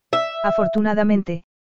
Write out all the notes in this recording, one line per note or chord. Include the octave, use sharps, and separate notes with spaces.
E5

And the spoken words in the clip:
Afortunadamente,